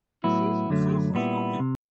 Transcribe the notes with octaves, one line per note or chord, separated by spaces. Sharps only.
A2 F#3 B3 E4
F#2 D3 F#3 A3
A#2 G3 B3 E4
C3